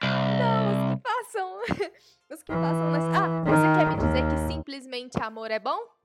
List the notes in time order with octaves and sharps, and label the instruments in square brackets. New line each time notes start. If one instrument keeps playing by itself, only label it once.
[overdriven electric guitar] C2
[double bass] E3
D#3
D#2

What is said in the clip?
Não, os que passam. Os que passam nas. Ah, você quer me dizer que simplesmente amor é bom?